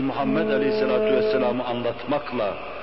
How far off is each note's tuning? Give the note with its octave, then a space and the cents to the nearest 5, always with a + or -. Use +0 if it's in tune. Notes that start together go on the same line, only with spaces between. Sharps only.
A3 -40